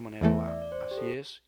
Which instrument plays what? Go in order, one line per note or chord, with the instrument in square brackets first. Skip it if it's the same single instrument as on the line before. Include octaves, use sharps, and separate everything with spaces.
[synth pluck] E2 E3 A3 [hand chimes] E5
[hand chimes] D5
D5
C5
G4
A4